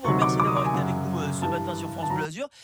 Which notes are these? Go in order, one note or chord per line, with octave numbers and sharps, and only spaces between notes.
D2 C3 D#3 F#3 C#6
D6
D6
D#6
D6
G#5
F#2 C#3 F#3
G2 E3 A5
A5
F#3 A#5